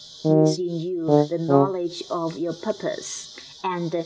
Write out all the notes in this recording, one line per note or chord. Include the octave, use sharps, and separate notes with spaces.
D#3
D3
C#3